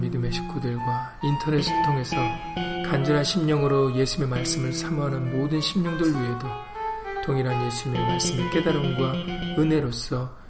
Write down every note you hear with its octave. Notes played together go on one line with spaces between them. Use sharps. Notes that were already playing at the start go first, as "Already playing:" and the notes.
Already playing: F3
G#5
A5
A#5
F3
E3 A5
E3 G#5
F3 F#5
E5
D#5
E3
D5
C#5
C5
F#4
G#4
A4
G4
G#4
F3 A4
F3
F3
F3 B4
F3
F3
F3 F5
F3
F3
F3 F#5
F3